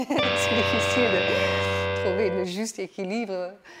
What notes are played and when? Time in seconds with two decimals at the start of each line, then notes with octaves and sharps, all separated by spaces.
0.19 B4 D5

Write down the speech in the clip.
c'est difficile de trouver le juste équilibre.